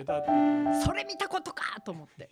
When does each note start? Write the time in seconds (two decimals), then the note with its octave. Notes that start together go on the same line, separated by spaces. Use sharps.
0.08 D5 F#5
0.27 D4 E5 G5
0.65 E5 G5